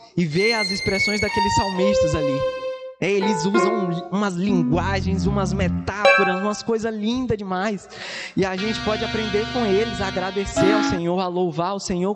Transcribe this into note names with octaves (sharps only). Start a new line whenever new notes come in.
C7
C#7
A#5
C5
A4 B4
F4 F#4 C#5
B3
F1
F2
C#2
F2
C#5 G5 E6
D2 B2 A#3 F#6
D3 E3 C#4 E4 E5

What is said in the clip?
e ver as expressões daqueles salmistas ali. É, eles usam umas linguagens, umas metáforas, umas coisas lindas demais. E a gente pode aprender com eles, a agradecer ao Senhor, a louvar o Senhor